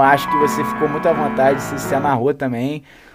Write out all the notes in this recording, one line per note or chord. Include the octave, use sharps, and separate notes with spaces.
B1 C#6
B5
B2 A3
C#6
B1
B2 A3
A1
A2 F#3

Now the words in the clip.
Acho que você ficou muito à vontade, se se amarrou também.